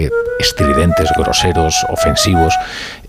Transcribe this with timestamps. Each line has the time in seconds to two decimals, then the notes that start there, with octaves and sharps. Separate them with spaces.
0.10 A#4
0.26 B4
0.58 D#5
0.89 E5
1.05 F#5
1.22 F#5
1.38 G#5
1.53 F#5
1.74 F#5
1.96 E5
2.17 D#5
2.33 F#5
2.49 F#5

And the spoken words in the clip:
estridentes, groseros, ofensivos,